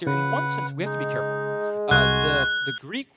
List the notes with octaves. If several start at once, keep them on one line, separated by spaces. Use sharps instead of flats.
C#3 B4 F#5
G#3 D#4
C2 F#4 G#5 C6 F#6